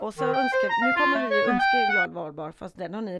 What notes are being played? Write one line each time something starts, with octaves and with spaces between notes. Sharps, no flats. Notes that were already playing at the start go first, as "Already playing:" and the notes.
D#3
G5
C5
A#5
F5
F4
A3
C#5
B3
G5
F#5